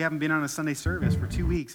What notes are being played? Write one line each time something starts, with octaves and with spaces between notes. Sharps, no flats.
F2
G#2 D3 F3 G3
F#2
F#1 B1
B1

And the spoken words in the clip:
haven't been on a Sunday service for two weeks.